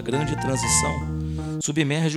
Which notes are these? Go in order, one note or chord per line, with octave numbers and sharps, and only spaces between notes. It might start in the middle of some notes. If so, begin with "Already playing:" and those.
Already playing: A#2
F5 A5
A#1
G5 A#5
A#5
D#2 A5 C6
D#3
D#3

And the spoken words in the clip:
grande transição, submerge